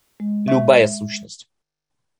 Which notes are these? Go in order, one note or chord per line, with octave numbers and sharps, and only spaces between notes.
G#3
E5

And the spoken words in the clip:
Любая сущность.